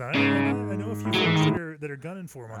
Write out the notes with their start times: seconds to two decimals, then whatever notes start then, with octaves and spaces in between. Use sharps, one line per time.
0.14 G#2 C#3
1.05 A2
1.15 G#2 F#3
1.26 E3
1.36 A2 D#3